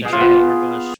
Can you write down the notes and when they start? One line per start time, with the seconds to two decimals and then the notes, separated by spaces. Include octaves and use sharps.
0.05 G#4
0.13 F4
0.20 B3